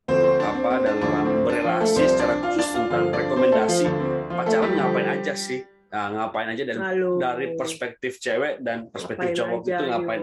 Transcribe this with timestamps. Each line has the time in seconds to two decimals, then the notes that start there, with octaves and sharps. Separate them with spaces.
0.08 D2 D3 F3 C4 C5
0.23 C4 C5
0.40 D4
0.55 C4
0.70 C4
0.86 D4
1.01 D2 D3 F3 D4
1.25 C4
1.50 D4
1.64 F3 F4
1.81 A3 A4
1.95 C2 C3 F3 C4 C5
2.19 D4 D5
2.43 F4 F5
2.59 D4 D5
2.74 F4 F5
2.90 G2 D3 F3 F4 F5
3.13 D4 D5
3.36 C4 C5
3.52 A3 A4
3.68 F3 F4
3.84 D2 D3 F3 D4
4.00 C4
4.30 F3 F4
4.46 A3 A4
4.62 G3 G4
4.80 D3 F3